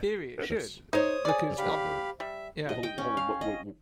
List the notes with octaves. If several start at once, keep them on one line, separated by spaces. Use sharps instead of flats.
D#4 C5 C#5 D#6
G#4 D5
G4 F5 B5
G3 E5
D#5
G5
C#4
F5
D#5